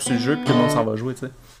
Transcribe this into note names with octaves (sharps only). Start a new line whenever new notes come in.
B3
D3 A4 D#5 A5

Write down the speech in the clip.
sur le jeu, puis tout le monde s'en va jouer, tu sais.